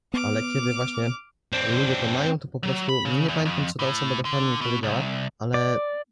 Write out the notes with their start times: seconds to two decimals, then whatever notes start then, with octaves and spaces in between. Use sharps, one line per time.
0.14 B3 D6 F6
1.53 C4 D4
2.63 F#3
2.89 B5
3.05 C#3
3.28 E2
3.45 F2
3.79 A2
4.25 D3
4.62 B2
4.83 C2
5.54 D5